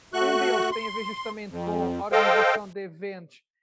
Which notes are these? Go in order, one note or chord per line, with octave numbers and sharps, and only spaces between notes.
A3 F#4 C#6 F#6
C6
F2
A4 C5 D#5 F5 G5